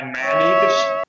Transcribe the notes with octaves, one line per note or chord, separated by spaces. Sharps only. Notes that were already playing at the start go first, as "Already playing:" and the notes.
C#5 E5